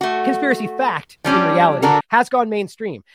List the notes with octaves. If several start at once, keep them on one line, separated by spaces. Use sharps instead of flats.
A3 F#4
F3 G3 C#4 D4
D3 D4 F#4 A4 A#4